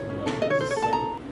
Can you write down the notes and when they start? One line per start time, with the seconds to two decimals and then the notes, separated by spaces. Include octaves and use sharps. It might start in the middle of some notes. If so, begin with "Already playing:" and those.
Already playing: C#5
0.10 C#4
0.26 A4
0.42 A4 D#5
0.50 C#5
0.60 A4 C5
0.71 C#5
0.76 A4
0.82 A5
0.93 D#4 A#5